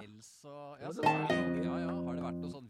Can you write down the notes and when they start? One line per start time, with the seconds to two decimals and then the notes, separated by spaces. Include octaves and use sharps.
1.03 D#3 D#5 A5
1.30 F2 D#5